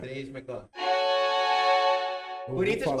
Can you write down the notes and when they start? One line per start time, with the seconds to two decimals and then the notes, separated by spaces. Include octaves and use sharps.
0.77 F#4 A4 C#5 G#5 A5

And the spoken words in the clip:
Três, eu Corinthians, falar.